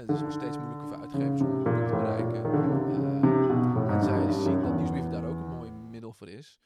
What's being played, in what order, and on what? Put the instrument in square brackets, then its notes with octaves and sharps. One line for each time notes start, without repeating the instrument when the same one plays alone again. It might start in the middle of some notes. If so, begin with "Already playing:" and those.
[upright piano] D3
C#3
C3
A#2
A2
A#2
D#3
D3
C#3
C3
C#3
C3
B2
A2
G#2
G2
F#2
G2
F#2
E2